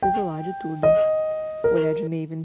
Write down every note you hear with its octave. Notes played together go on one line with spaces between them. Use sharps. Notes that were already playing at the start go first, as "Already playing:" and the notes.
G5
D#5
A#4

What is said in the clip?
se isolar de tudo. O olhar de Maven